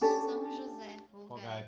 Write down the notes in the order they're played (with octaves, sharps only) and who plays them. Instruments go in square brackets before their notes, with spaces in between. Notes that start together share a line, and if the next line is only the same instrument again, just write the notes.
[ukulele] C#4 D4 G4 A4